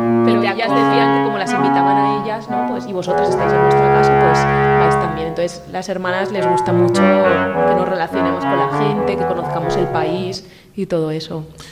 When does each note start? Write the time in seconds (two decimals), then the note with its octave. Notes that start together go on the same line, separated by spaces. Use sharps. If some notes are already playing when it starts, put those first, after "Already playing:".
Already playing: A#2 A#3
0.69 C#3 C#4
1.46 B3
1.57 C#3 C#4
2.47 B2 B3
3.06 E2 E3
3.27 B2
3.36 C#2 C#3
6.04 B2
6.34 B2
6.64 A#2
6.94 G2 G3
7.22 F#2 F#3
7.52 E2 E3
8.12 F#2 F#3
8.41 C#3 C#4
8.71 D3 D4
8.93 E2 E3
9.16 E2 E3
9.38 D2 D3
9.60 C#2 C#3
9.91 B2